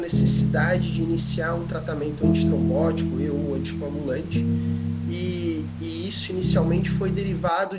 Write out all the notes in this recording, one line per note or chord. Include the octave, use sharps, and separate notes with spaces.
C#2 C3 E3 G#3
F2 E3 G#3 E4
G2 E3 A#3
C#2 C3 E3 G3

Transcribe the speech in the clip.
necessidade de iniciar um tratamento antitrombótico e ou anticoagulante, e, e, isso inicialmente foi derivado